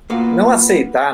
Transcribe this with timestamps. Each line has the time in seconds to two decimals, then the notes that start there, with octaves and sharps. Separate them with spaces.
0.10 A#3 B3 F4 F#4 F5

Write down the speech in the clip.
não aceitar,